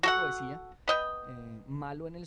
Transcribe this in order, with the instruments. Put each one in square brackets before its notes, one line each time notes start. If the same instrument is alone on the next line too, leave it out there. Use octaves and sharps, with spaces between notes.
[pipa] F#4 A4 F#5
B3 D#5 G5